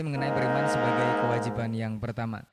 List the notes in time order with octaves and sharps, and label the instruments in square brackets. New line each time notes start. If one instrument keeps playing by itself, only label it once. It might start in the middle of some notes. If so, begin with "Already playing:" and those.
[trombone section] G#2 A#3 D#4